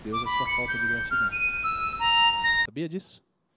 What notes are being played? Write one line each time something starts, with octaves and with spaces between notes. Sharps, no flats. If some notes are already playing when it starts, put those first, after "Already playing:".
D6
B5
C#7
G6
F6
D#7
E6
A#5
A#6